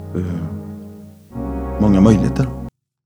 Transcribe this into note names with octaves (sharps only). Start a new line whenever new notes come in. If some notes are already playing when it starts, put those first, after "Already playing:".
Already playing: F#2 D#3 G#3
C2 C3 F#3 A#3 C#4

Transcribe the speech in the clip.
eh, många möjligheter.